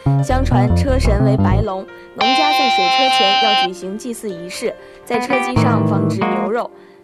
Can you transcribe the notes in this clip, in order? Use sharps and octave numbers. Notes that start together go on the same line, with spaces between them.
C#3
E1
B2
F2
D1
A#1
C3
G2
A1
C5 G5
B3
B3 G4
A2 D#3 E3
G#3 A#3 F#4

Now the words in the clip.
相传车神为白龙，农家在水车前要举行祭祀仪式，在车基上放置牛肉、